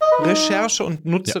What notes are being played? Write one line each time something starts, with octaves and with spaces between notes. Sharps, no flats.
D#5
B4
D#4